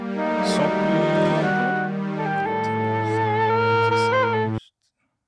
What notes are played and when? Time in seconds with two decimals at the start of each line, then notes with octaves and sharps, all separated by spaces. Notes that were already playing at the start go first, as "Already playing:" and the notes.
Already playing: G3 A#3
0.17 F#3 A3 D#4
0.59 D#3 G3
1.00 D#3 G3
1.42 F#4
1.84 D#3 G3
2.18 A4
2.25 A2 G4
2.46 A4
3.50 A#4
3.91 A#4
4.13 C5
4.23 A#4
4.34 A4